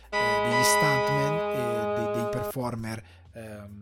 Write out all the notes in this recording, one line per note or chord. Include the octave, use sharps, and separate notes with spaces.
G#3 B5
B5